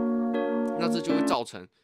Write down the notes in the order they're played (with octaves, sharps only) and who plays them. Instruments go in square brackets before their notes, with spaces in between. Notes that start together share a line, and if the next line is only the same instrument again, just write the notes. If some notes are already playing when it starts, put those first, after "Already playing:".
Already playing: [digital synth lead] A#3 [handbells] D4 F#4 A#4 C#5
[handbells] D4 F#4 A#4 C#5
[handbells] A3 D4 F4 A4 D5 [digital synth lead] C#4